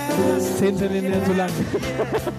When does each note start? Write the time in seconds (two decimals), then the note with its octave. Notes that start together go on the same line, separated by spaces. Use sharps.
0.08 D4
0.17 G2 F#3 C4
1.11 G2 F#3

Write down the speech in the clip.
10 cm zu lang.